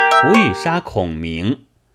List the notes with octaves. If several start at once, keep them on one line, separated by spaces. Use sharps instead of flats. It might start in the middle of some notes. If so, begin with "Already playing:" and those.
Already playing: A#3 G4
E5
C#5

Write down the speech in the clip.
不欲杀孔明，